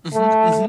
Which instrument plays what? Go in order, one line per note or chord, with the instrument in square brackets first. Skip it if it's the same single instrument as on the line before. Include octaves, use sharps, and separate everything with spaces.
[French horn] A3